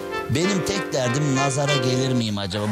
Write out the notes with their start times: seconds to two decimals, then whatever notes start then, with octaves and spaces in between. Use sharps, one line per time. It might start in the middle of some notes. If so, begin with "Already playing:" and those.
Already playing: G2 F3
0.12 A4
0.42 G2 D3 F3 D4
0.73 C4
1.04 G2 D3 F3 C4
1.36 F4
1.67 G2 F3 G4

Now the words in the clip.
benim tek derdim nazara gelir miyim acaba?